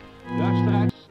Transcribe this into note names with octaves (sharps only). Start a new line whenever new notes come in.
A2 F3 B3 G#5 B5